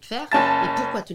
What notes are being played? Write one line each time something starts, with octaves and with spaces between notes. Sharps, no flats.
F#1 C#4 A5 A6